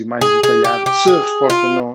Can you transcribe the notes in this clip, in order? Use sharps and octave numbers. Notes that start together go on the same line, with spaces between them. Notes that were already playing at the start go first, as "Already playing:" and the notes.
G#4
G#4
G4
G4
G#4
F4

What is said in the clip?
e mais detalhadas. Se a resposta não,